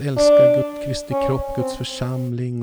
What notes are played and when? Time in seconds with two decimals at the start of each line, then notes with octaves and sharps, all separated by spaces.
0.17 D4
1.11 C#4
1.58 C4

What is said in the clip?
älska Gud, Kristi kropp, Guds församling